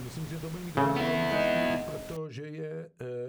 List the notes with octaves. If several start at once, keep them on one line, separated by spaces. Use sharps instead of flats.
C#3 A3 C4
B3 E4
G#3 D#4